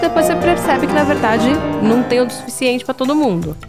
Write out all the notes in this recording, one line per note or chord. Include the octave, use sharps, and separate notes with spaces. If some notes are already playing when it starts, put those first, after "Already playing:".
Already playing: A#2 F5
F3 D#5
A#2 D5
F3 C5
G2 G4
D#3 G4
G2 D#4
D#4
D#3 D4
G#2 C4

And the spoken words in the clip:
depois você percebe que na verdade não tem o suficiente pra todo mundo.